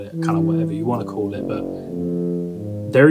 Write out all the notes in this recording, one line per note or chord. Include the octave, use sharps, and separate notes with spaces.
E3
G2
F#1
F2
G#2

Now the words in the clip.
it kind of whatever you want to call it, but there